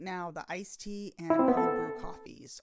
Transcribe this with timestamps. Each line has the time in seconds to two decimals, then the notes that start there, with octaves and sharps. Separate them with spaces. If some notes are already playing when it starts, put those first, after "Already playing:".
1.30 E4
1.39 C4
1.48 B3
1.57 A4